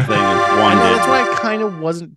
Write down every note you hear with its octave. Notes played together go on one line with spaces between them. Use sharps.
F4 G4 D5 D6